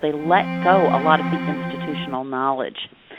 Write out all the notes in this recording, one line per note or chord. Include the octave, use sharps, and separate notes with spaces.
F3 C4